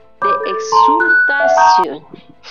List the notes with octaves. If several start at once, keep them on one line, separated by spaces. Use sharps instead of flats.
C#5 B5 D6 G6
A4 A6
A4 A5 A#5 C6
F#6
E5 F#5
F#5 A5 A#5 C#6 D#6 G6